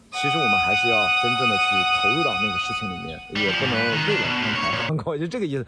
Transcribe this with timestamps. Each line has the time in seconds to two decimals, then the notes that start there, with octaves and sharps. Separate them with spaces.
0.13 F#5 D#6
3.36 G3
3.49 F3
3.60 G#2
3.74 B4
3.92 D#3
4.09 D4
4.24 B2
4.42 D2
4.56 C#5
4.73 A#2